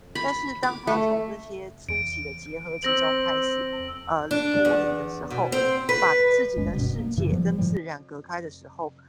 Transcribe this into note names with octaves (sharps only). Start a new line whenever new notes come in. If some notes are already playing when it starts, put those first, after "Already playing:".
B5
D6
A3
E2 D7
C4 E6 A#6 F#7
D4
E2
B2
C4
B4
G1 D2 G#3 C#4
D#1 G2 B2 C#4
A#3
F#2 A2 C#3 E3
F3 G3 B3
A2 D3 F3 G3